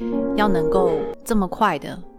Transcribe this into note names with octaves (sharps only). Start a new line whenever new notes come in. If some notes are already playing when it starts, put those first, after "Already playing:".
Already playing: A#3 F4
C#4
A#4
G#4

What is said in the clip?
要能够这么快的